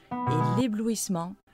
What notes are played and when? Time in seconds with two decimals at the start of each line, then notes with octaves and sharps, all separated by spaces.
0.11 B3
0.26 B2
0.40 G#3